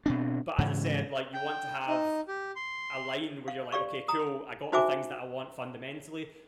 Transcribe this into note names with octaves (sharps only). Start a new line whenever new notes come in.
B2 C4 D4
G#2 C#3 E3
G5
D#4
G4
C6
F5
G4 D5 F5 C#6
A#5 D#6
D#4 F#4 C5 E5 G#5 D6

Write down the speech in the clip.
But as I said, like you want to have a line where you're like, okay, cool, I got the things that I want fundamentally,